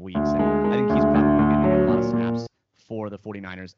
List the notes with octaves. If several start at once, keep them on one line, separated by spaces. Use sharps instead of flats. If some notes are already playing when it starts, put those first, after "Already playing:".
D2
G#3
G#3
D2
D2
D2
F#3
A#2
A#2